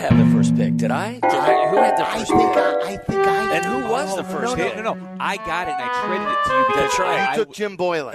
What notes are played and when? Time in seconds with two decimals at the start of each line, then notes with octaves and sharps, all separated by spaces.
0.10 A#2 E3 F3
1.23 F4 C5 F5 G5 A5
1.47 F4 G4 A4 D#5 E5 F#5
1.77 C5 C#5 E5 F#5 G5 A5
2.29 E4 F#4 G#4 F#5
2.56 B4 D5 F5
3.10 G4
4.02 F#3
5.36 A3
5.63 F#5
5.81 B3
6.02 G#3
6.26 D5
6.49 C5
6.69 G#4
6.89 B4
7.04 G#4
7.17 G5